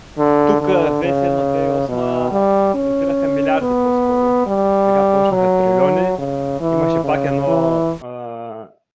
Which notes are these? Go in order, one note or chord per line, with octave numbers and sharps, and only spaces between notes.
D3
D3
C#3
B2
G3
C#4
B3
G3
F#3
C#3
E3
C#3
E3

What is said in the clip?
Тук 2007-2008 принтираха милиарди по-скоро. Сега почнаха трилиони. Имаше пак едно а,